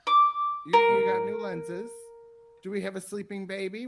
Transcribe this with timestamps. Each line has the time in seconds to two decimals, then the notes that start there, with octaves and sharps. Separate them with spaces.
0.07 D6
0.73 A#4